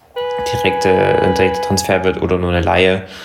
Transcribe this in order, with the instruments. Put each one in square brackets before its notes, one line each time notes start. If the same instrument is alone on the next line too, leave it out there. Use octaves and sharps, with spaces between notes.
[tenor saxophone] B4 [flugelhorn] G#5